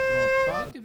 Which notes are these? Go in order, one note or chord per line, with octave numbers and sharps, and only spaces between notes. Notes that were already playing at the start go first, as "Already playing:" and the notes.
Already playing: C5
D5